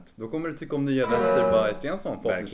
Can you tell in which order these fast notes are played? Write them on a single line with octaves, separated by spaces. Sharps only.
E4 A#3 G3 F#3 E3